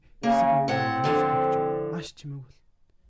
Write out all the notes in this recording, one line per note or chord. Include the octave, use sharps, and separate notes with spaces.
C#3 A#3
A2 C4 F#5
A2 D3 F3